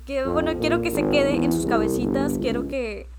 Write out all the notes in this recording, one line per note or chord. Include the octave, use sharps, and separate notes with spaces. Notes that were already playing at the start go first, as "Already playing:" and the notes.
F2
A#2
G#1
E2
C2
G1
C#2